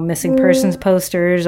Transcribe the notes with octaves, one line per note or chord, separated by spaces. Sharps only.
C4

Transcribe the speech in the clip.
missing persons posters,